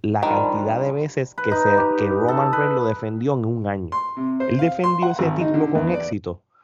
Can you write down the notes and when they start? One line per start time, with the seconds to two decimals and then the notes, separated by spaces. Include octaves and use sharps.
0.23 D#3 F3 G3 D4
1.38 B4
1.52 D#4
1.77 G4
2.28 A4
2.53 B4
3.92 C6
4.17 C3
4.40 C5
4.59 F5
4.84 C6
5.02 F#5
5.19 G#1
5.41 D#4
5.54 D3
5.75 E2
5.94 D5